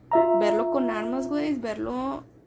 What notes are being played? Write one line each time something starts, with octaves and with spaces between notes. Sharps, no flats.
F4 E5 A#5